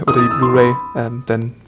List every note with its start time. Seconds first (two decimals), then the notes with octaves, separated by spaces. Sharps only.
0.08 D#6
0.19 A6
0.31 E6
0.42 C6
0.54 B5